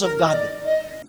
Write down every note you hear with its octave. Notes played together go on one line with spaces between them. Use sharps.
A#4
D#5
D5
D#5